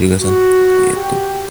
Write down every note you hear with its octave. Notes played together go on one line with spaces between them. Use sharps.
F#4
G4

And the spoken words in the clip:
juga san. Gitu.